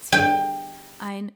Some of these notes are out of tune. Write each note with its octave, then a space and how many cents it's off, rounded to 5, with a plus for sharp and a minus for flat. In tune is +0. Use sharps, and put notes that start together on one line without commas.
G5 +15